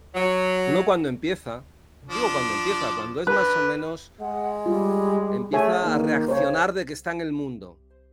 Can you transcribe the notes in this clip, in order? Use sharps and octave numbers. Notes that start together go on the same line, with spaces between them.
F#3
F3 D4
D3 B4
G#3 F#5
G3 F4
A3 G#4 C#5 G#5
D#3 A#3
C#3 C5 C#5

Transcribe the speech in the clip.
Uno cuando empieza, digo cuando empieza, cuando es más o menos, empieza a reaccionar de que está en el mundo.